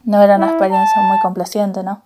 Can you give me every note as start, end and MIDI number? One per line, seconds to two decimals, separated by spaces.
0.37 0.62 64
0.71 1.26 81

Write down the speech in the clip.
No era una experiencia muy complaciente, ¿no?